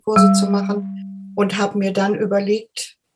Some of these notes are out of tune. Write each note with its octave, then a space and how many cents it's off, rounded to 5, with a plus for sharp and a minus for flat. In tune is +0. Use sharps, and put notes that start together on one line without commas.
G3 -10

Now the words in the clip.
Kurse zu machen und habe mir dann überlegt,